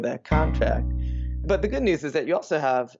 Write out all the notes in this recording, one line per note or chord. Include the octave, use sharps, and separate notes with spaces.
B1 C#3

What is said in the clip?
that contract. But the good news is that you also have,